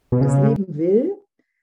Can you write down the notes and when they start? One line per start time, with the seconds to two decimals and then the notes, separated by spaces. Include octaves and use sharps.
0.12 B2
0.21 C#3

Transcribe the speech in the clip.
das Leben will.